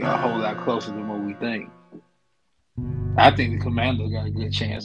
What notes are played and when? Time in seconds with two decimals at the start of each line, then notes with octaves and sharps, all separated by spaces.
0.02 B2 F3 C#5 F#6
2.78 G1 B2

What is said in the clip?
a whole lot closer than what we think. I think the Commanders got a good chance